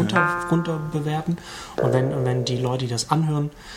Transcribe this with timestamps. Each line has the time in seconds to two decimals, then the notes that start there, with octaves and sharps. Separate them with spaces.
0.16 F3
1.78 A#1